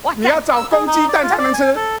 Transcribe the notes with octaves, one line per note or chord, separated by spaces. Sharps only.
E6
G#4
D#4
D5
F4
D5
G#5
A4